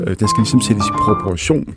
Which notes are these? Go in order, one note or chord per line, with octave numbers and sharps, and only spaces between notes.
E3 C6
C#3
G#2
G#2
D4 D6
D3 C6
F3 D6